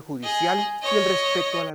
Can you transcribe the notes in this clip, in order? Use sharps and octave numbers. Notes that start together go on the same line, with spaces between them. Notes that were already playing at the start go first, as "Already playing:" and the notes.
G#4 D#5
C#5 D#5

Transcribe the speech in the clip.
Judicial y el respeto a la